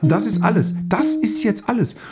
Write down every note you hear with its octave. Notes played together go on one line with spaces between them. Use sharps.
D#4
F3
D#4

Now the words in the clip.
Das ist alles. Das ist jetzt alles.